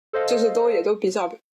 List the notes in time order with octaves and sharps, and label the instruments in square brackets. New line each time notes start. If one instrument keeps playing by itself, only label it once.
[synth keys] A4 C5 D#5 F5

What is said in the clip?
就是都也都比较